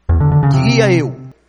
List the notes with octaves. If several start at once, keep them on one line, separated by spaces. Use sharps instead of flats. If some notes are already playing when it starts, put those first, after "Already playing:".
E2
D3
D3
C#3
C3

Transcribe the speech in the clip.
Queria eu,